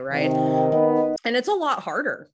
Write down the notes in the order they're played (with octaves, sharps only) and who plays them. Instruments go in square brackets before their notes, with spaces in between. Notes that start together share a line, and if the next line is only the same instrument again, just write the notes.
[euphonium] C3 [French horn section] D#3
[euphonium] B3 [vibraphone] D#4 D#5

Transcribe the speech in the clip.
Right. And it's a lot harder.